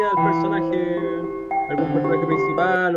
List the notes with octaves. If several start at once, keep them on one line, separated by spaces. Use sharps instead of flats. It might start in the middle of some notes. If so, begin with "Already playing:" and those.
Already playing: B5
E3 G5
C5
C5
G4
G4
G5
D3 C5
G4
G4
C5